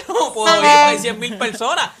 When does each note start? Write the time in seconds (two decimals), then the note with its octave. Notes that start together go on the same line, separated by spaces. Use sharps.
0.46 E4
0.61 D4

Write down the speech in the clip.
No puedo ir porque hay 100 mil personas.